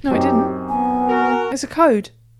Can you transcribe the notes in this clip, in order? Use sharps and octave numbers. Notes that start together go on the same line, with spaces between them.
F#2 C4 D#4 G4
B3 G#5
F#4 A#4